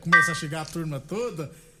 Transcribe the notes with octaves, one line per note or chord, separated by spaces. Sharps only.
D6 G6 A#6 B6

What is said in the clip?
começa a chegar a turma toda,